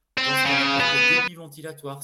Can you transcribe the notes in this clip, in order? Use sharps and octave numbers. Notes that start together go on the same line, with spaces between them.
C4
C#3
B3